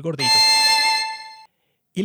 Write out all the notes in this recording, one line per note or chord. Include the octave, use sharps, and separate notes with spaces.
A5 C7